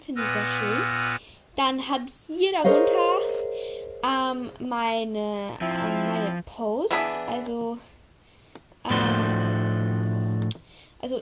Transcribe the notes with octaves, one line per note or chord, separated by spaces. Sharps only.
A#2 B3 B4 E6 F6 A#6
G#4 A#4 C5 C#5 D#5 F5
F3 C4 E4
E3 B3 D4 G#4 B5
A2 F3 A3 D4 F#4 C5